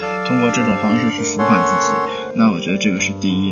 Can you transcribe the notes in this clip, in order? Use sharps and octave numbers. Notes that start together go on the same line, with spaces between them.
A4 D5 F5
C#4 A4 C#5 F#5 C6